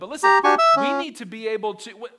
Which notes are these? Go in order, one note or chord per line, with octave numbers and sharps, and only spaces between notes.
G4 A#5
D4 F#4 G4 G#5 C#6
E5 E6
C#4